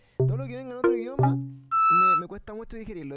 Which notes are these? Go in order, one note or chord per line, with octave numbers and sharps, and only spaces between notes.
C3
F4 A#4
C3 C#4
E6